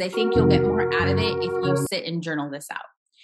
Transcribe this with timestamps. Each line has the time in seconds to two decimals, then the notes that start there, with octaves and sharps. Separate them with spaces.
0.13 F#4 A#4
0.35 F2 C3 D#3
0.99 F#2 C#3
1.63 C#3 A#4 C#5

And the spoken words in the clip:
I think you'll get more out of it if you sit and journal this out.